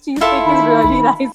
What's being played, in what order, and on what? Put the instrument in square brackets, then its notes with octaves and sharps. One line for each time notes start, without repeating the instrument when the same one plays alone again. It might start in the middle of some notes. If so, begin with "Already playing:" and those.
[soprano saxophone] E4 [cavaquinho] F4 A4 E5
[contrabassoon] D#3 [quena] B5